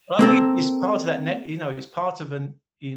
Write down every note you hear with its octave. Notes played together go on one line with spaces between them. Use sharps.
A#3 C4 A4 A#4